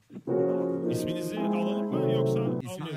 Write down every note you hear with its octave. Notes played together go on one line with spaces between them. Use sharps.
C#3 F3 A#3 C#4 F#4
F3 A#3 D#4
G#3 C4 E4 G#4
C3 D#3 F#3 A3 C4
A#2 B3